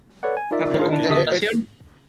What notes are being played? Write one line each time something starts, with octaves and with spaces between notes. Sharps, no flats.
A4 B4 C#5 D5 F#5
G#5
D#4 F4 A#4 D5 E5
D4 F4 G#4 A#4
D4 E4
D3 G4 E5 A5 D#6 B6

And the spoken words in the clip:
a tu confrontación.